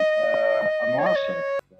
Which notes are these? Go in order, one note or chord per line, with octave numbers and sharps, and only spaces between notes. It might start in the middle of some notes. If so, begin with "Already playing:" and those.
Already playing: D#5
C#5
D#5
C#5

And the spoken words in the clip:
isso. Uh, a nossa